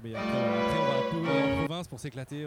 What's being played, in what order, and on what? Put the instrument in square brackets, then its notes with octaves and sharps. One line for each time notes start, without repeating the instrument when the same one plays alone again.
[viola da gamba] G3 A3 F4 [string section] D5 D#5
[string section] B4 C#5
[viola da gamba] C#3 C#4 A#4 [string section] C#5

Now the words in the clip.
Mais après voilà, après on va un peu en province pour s'éclater.